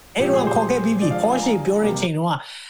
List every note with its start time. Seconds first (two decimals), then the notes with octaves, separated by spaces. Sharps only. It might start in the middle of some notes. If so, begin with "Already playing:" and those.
0.19 A#2 F3 G#3 C4 G4
0.33 G#4
0.47 C5
1.01 D3 F3 G#3 D5
1.11 F5
1.22 F5
1.31 G#5
1.42 A#5
1.82 C3 G3 A#3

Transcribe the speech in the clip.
အဲ့တော့ခေါ်ခဲ့ပြီးပြီဟောရှီပြောတဲ့ချိန်တော့